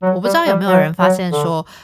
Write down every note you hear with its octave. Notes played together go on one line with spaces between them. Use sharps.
F#3
G3
G3
F#3
F#3
D3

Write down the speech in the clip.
我不知道有没有人发现说，